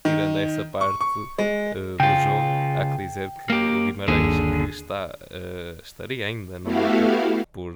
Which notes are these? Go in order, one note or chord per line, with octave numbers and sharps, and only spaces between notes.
D#3
C#6
C#6
G#3
C#3 F4 G5
A#3 G4
G1 D#2 D3 G#4
A3 B3 E4 F#4 G4 F5